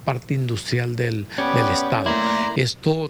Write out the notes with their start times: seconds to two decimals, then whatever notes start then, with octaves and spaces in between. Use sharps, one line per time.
1.38 B3 C#4 G4 D5
2.06 A3 A#3 E4 D5 A#5 C6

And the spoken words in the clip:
parte industrial del, Estado. Esto